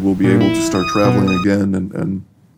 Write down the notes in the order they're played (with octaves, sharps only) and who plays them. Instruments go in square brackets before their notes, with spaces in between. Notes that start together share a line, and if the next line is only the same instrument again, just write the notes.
[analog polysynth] A#2
E4
D#6
B2
D#6